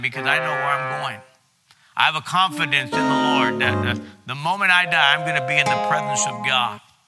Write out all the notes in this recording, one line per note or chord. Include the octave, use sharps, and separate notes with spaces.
C3
D4
D2 C4 D#4 A#5 F6
G2 C#4 C5 D#5
C5 E5 F5
G#3